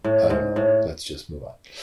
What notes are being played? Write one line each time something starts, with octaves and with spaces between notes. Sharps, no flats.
A2
G#2
A2